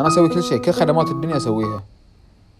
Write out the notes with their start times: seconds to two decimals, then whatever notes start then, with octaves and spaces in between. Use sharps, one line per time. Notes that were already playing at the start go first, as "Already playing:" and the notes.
0.06 E3 D#6
0.30 B3
0.53 B3
0.76 B3
1.00 E3 C#6
1.24 E3
1.32 D#6
1.47 E3
1.63 C#6